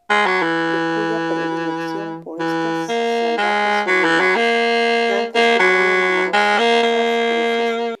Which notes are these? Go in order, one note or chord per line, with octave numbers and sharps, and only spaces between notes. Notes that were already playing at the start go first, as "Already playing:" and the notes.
G#3
F#3
E3
E3
A#3
G#3
F#3
E3
F#3
A#3
A#3
F#3
G#3
A#3
A#3